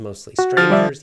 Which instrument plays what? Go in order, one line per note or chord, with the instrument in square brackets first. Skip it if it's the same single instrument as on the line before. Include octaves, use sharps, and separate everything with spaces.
[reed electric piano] F#4
[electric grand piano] F3 F6 A6
[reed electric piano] G3 D5 E5